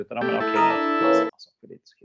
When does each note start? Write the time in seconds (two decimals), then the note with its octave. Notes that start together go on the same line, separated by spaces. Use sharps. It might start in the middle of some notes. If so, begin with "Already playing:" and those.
0.21 A3 G4
0.40 E4 A4
0.56 A#4 D#5 A#5
0.70 D4
1.01 E3 A#3 C#4